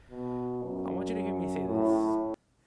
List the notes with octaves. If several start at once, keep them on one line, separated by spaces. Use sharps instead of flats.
B2
F#2
A2